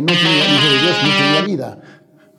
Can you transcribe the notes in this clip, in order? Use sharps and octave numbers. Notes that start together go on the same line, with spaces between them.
F3
F#3
G3
G#3
G3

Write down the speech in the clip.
no tiene al Hijo de Dios no tiene la vida.